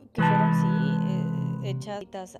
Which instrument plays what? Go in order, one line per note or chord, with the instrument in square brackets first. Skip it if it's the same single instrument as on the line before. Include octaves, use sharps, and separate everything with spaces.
[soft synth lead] C3 [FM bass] E3 [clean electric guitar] G#3 B4 A5